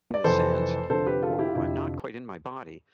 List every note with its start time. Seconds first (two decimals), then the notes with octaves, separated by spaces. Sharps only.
0.14 D5
0.24 F1 F2 E3 A4 C5
0.90 F1 F2 D3 F3 A4 C5
1.07 G4 B4
1.22 F4 A4
1.39 E4 G4
1.49 F4
1.55 F1 F2 D3 F3 E4 G4